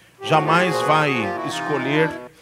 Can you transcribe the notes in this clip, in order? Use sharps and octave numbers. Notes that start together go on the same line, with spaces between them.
A2 F3 G4
F#4
F4 G4
A#2 F3 F#4 G#4
C5
B4
A#4
A4
A#2 F3 F#4 G#4
F4 G4
E4 F#4
C3 E3 D#4 F4
B2 D4 E4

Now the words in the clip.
jamais vai escolher